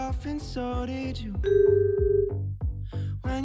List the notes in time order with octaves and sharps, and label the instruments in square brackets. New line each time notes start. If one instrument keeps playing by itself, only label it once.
[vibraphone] G4 G#4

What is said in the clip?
off, and so did you. When